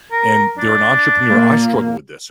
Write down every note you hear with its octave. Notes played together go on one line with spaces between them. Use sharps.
A#4
D4
A#2 A#3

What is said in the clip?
and they're an entrepreneur. I struggle with this.